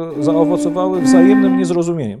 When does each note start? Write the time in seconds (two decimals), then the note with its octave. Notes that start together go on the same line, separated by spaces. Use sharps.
0.15 D4
0.97 C4